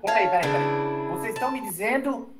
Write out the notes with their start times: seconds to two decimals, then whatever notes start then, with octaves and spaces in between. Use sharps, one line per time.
0.07 C#5 F5 A5
0.43 C#3 E3 D4 E4
1.36 A5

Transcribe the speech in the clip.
Peraí, peraí, peraí. Vocês estão me dizendo